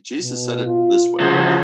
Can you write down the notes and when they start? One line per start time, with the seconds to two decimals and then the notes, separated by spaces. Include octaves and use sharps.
0.22 B2
0.66 F4
1.20 C#3 F3 F#3